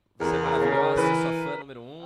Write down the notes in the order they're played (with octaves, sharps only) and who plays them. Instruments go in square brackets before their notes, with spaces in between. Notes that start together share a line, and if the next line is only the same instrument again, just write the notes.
[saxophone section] E2 [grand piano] A#4
[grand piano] A#4
[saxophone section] C#3
[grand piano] A#4
[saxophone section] E3 [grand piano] B4